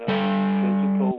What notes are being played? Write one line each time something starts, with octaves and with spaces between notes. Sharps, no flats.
G3 A4